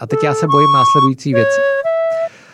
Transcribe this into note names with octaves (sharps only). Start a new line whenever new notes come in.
A4
C#6
C#5
E5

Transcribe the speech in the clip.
A teď já se bojím následující věci.